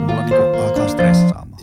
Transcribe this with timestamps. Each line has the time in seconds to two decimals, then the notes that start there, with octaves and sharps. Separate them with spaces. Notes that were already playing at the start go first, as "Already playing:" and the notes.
Already playing: D#3 A#3
0.09 F4
0.31 C5
0.54 A#3
0.76 D4
0.99 F3 C5